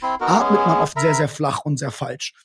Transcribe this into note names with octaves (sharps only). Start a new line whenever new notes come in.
C4 E4 C6
B3 D#4 F#4 A#4
G#3 B3 C#4 G#4
A#4 E5 A#5 B5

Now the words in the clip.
atmet man oft sehr, sehr flach und sehr falsch.